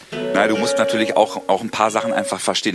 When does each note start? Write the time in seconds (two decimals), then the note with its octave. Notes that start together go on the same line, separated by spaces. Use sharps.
0.12 F#3 A3 B3
0.54 C#4 A#4 D5 G5
1.89 C#5